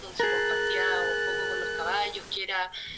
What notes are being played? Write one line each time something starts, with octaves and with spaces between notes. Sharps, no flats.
G#4 A#4 F#6 A6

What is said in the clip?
donde se compartía un poco con los caballos, que era,